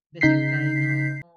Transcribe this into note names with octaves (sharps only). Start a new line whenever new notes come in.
C#3 D#4 G6 B6 C7